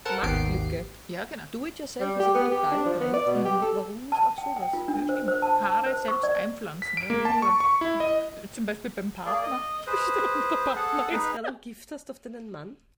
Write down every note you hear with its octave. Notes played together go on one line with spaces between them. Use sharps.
A4 A#4 C5 F#5 A5
G#1 D#2 B3 G4 C7 D7
G3
G4
B3
G4
D4
F3
B3
D5
B2
G4
A4
A5
G5
G5
F4
D4
C5
C5
A5
A5
C5
C#6
D5
B6
D7
A#3
A5
C#6
C#6
E4
D#5
A#3 G#4 D5
D#5
G#4 B4 C5
G#4 A4 F#5
D#4 G#4 B4